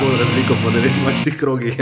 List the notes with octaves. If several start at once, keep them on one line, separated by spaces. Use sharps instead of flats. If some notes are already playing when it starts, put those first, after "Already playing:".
Already playing: G#2 D#3
C4
G#2 F3 A#3
F#2 C#3 F#3
F3